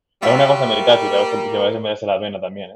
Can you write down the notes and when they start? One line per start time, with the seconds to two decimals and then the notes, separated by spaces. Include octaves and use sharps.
0.22 G3 F4 F#4 E5
0.69 A#3 A#4